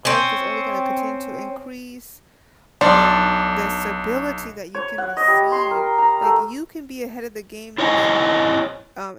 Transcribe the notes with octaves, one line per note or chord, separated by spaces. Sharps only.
C4 C#4
B1 D4 C6
C#5
F#5
D#5
G3
C6
A#4
A#5
A3
E4 C5 C#5 D#5 F#5 G#5